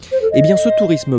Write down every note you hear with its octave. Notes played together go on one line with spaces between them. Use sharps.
C5
A4
D#5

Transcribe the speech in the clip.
Eh bien ce tourisme